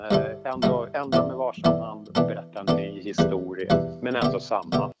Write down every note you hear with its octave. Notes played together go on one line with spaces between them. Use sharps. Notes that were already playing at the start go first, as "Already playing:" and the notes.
G2 D3 G3 E4 A4
G2 D3 G3 E4 A4
E3 B3 E4 A4 D5
E3 B3 E4 A4 D5
E3 B3 D4 A4
E3 B3 D4 A4
E2 E3 G3 E4 B4
E2 E3 G3 E4 B4
D3 B3 G4 E5
D3 B3 G4 E5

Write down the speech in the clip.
eh, ändå ändra med varsam hand och berätta en ny historia. Men ändå samma,